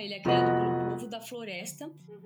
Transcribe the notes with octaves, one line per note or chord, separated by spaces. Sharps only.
F1 F3 B3 F#4 D#5 F#7